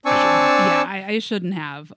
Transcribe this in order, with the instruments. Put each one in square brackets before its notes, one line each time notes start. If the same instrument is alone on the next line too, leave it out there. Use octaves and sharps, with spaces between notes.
[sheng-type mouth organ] C4 D4 G#5 A5 C#6 E6